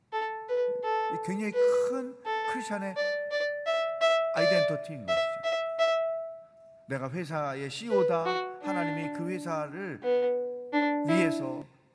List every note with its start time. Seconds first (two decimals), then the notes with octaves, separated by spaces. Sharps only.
0.13 A4
0.49 B4
0.84 A4
1.54 B4
2.26 A4
2.96 D5
3.31 D5
3.66 E5
4.01 E5
4.37 D5
5.08 E5
5.44 E5
5.79 E5
7.90 B4
8.26 F#4
8.62 D4
10.03 B3
10.73 D4
11.08 E4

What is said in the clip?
굉장히 큰 크리스천의 아이덴티티인 것이죠. 내가 회사의 CEO다. 하나님이 그 회사를 위해서